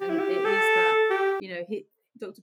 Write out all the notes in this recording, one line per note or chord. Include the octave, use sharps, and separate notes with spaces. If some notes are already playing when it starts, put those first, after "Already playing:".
G4
E4
G4
A4
G4